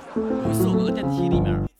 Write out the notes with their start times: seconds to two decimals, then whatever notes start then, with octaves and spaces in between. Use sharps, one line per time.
0.16 A3
0.30 C4
0.45 A2
0.59 F#3
0.73 A3
0.88 C4
1.03 C#3
1.17 F3
1.32 G1